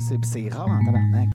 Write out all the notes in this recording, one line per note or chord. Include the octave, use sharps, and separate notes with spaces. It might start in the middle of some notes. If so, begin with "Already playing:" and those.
Already playing: A#2
G#2
A#2
G#2